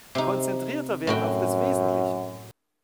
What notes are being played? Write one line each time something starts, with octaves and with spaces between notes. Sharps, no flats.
C3 D#4
F#2 A2 F#4 G5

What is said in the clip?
konzentrierter werden auf das Wesentliche,